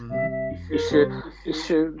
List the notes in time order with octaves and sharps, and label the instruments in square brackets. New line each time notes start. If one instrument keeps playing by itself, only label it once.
[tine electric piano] C3 G3 C4 G4 [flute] E5
[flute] E5
[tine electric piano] F2
[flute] A#4
[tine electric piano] C3 G3 C4 G4 [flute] C5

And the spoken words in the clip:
Mm-hmm. És, és